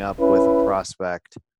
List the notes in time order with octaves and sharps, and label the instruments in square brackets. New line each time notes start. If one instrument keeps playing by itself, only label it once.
[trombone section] C#4 E4 B4